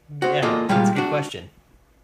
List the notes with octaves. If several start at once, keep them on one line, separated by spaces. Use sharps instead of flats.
F#4 C5
A#3 F4 G#4 A4 D5 D#5
A#2 G3 G#3 F4 G4 F5
D4 F#4